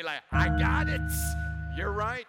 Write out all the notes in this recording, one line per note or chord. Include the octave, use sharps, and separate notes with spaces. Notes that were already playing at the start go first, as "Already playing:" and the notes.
D2 G#2 D#3 F5 F#6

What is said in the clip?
be like, I got it. You're right.